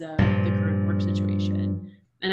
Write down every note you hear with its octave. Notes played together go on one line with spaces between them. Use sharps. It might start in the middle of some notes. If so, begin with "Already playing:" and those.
G2 A#2 F3